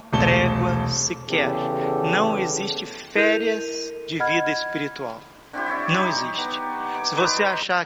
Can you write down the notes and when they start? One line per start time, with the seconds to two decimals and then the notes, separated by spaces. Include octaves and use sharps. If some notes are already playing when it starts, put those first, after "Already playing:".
0.13 E1 C2 A3 A5 G7
1.29 E2 C#3 B3 G4 A4
3.16 E4 A4 A#4 G6 D#7 F7
4.20 D#5 F#5 B5 F6 G#6
5.53 D3 C4 E4 G4
5.66 E4 C#5 D5 E5
5.97 D#4 G4
6.38 B3
6.95 G#5 D6
7.17 D#4 B4 C5 D5